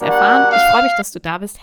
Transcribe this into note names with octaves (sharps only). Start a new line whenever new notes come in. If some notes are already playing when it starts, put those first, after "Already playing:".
Already playing: G3 A#3 D4 F#4
F#5
F5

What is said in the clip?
erfahren. Ich freue mich, dass du da bist.